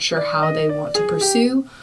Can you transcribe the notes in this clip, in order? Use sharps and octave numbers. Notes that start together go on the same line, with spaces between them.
D5
D#5
D5
G#4
G4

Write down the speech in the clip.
sure how they want to pursue,